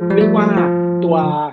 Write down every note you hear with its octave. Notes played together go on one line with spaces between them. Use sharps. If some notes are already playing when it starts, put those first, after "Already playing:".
Already playing: F3
G3
A3
F3
D3